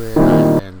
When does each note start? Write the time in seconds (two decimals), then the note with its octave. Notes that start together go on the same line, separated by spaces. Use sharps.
0.16 A#2 D#3 G3 C4 E4
0.31 D#3